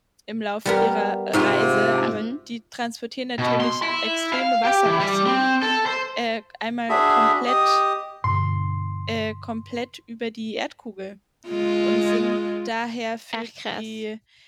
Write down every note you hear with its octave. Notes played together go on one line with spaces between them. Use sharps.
G3 B3 A#4
G#2 C3 F4 F#4
B2
C6
E4
F5
G4
E3
G3
C4
A4
C5
D4 F#4 G#4 E5 B5
G4 D#5 D#6
G2 B2 D3 C6
G#3 F4